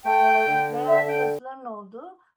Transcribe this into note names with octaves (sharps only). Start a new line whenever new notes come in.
A3 G5
D3
D3 E5
G5